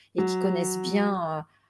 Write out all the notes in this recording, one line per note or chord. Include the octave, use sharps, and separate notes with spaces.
F#3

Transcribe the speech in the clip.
et qui connaissent bien